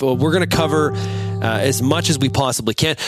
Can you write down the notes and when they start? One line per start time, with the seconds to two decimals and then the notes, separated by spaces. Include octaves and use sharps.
0.14 G#2 F3
0.53 G4
0.93 G#2 F3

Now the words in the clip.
We're going to cover uh, as much as we possibly can.